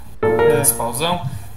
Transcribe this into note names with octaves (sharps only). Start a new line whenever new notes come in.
A#2 A4
A#4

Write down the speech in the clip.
o é. principalzão.